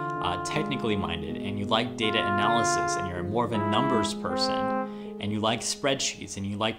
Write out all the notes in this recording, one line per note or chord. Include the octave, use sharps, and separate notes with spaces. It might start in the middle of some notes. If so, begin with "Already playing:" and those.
Already playing: D3 E3 F4
D3
G#3
G#3
B2
B2
F4 G#4
D3
G#4
F3
G#3 E4
G#3
C4 C5
G#3
A4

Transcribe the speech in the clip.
uh, technically minded and you like data analysis and you're more of a numbers person and you like spreadsheets and you like